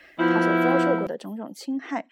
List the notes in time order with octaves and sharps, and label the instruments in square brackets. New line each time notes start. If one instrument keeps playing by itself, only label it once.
[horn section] F3 B3 E4